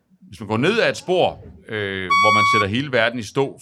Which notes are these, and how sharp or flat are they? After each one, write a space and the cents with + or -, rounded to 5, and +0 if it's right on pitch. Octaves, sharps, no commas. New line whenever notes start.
C#6 +25